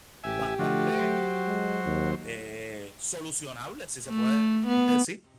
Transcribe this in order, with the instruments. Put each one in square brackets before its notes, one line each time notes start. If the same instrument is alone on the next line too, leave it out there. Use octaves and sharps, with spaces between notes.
[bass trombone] A1 [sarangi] G4 [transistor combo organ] E5 G#5
[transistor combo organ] D3 F3 [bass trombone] A3 [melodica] F#4
[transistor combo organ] F#3 C5
[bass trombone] G#3
D#2
[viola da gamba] A3
B3